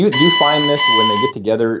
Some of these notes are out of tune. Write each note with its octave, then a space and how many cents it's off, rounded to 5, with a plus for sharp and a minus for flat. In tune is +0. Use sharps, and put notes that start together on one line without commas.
B5 +15
B5 +35